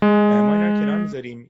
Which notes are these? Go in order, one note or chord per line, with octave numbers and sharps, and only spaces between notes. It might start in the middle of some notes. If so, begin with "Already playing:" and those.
G#3